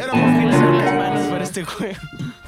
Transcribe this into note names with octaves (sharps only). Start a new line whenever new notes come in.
D3 E3 B3 G#5 A5
C#3 C#4 D4 F4 F#4 A#4
A#4 F#5
D3